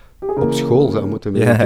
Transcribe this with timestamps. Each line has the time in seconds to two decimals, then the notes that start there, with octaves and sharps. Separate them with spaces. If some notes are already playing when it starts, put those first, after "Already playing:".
0.22 G4
0.29 G#4
0.37 C#3 E3 A#3 A#4